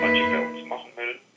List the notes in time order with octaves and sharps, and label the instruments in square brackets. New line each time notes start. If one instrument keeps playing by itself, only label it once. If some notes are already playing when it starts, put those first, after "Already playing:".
Already playing: [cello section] E3 A#3 D#4 B4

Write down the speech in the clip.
manche bei uns machen wollen.